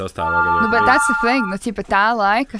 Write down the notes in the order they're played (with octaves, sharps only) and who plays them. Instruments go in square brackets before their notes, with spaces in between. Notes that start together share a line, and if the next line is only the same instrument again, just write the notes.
[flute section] A5 D6 F6